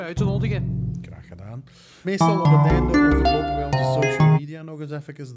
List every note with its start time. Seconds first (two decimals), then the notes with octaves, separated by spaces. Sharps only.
0.17 A1 C3 F3
2.21 E3
2.45 D3
2.70 B1
2.94 D4
3.11 C2
3.25 F5
3.73 C3
4.02 G#4
4.20 D#3